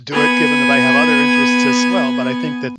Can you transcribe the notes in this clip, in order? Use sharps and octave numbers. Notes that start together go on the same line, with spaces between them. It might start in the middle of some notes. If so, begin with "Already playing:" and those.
B3 G#5